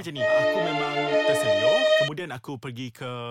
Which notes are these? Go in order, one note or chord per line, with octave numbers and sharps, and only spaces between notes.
D4 F4 A4 D#5
F5
D#5